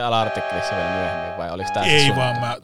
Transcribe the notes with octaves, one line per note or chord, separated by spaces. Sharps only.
G4 C#5 D#5 E5 G#5
G2 G#5